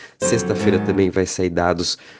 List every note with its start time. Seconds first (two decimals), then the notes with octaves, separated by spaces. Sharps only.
0.22 F2 D3 F#3 C5
0.59 G#2 D#3 F#3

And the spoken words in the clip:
Sexta-feira também vai sair dados